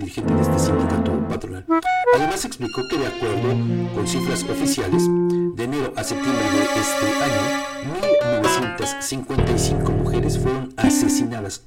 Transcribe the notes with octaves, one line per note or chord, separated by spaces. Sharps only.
F2 D#3 E3 A3 A#3 C4
E4
F#5
B4
G5
F6
F4
A#2
F3
C6
C#4
F3
C#4 D5 B6
D5
D4
F#3 B3 C4 E4
F3
C#4
D#1 F#2
C4 D4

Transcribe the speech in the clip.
dirigente de este sindicato patronal. Además explicó que de acuerdo con cifras oficiales, de enero a septiembre de este año, 1.955 mujeres fueron asesinadas,